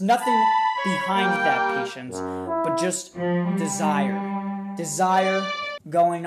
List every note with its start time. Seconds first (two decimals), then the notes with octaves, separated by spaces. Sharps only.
0.21 A5 B5
0.77 C#5
1.15 G3 A#3 G5
2.10 F#2
2.47 E4
3.14 F3
3.47 G3
5.14 D5